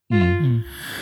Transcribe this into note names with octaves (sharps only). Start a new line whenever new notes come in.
F4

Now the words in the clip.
Mm.